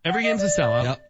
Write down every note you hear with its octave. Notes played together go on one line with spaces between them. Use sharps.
F#5
D#5
D5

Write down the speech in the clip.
Every game's a sellout. Yep.